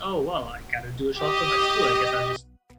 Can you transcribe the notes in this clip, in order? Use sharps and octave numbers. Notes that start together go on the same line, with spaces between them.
G4 D#5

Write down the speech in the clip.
Oh well, I got to do a short film at school. I guess I'll just